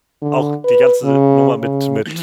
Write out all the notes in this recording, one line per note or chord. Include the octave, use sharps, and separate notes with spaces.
D3
B4
C#3
C#3